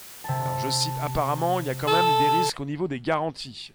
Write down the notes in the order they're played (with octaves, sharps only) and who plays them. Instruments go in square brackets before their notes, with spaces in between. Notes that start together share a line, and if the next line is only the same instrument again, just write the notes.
[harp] C3 A5
[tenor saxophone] A4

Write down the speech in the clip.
alors je cite, apparemment, il y a quand même des risques au niveau des garanties.